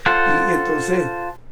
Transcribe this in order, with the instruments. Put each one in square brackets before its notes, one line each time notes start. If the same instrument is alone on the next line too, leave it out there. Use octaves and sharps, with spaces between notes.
[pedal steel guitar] F4 A4 C5 F#5